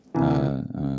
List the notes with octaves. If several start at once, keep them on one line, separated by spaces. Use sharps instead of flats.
C2 C3 E3